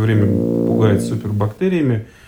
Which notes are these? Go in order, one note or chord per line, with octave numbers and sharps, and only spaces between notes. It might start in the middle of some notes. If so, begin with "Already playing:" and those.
A#1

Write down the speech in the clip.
время пугает супербактериями